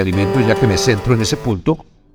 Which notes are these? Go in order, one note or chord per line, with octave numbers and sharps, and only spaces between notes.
A2 G3
F3
A2
A2
A2
A2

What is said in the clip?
alimentos, ya que me centro en ese punto,